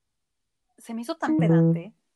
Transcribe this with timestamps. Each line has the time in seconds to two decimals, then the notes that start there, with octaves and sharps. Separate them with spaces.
1.28 D#4
1.39 E3
1.49 E3